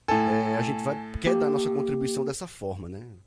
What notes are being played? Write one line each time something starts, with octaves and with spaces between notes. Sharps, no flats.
A2 A4 G#5
A#3 G4